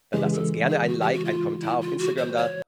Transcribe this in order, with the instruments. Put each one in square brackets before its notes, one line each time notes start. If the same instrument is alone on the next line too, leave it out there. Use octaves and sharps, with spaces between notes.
[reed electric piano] C#3 E3 G#3 [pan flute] G4
[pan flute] A4
G#4
F#4
G4
F#4
F4
E4
F4
F#4
C5
C#5